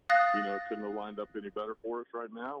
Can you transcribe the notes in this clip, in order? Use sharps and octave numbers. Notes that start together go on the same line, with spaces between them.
F5 D#6 F#6 A6 A#6